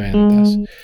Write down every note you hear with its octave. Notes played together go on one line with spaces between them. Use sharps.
G#3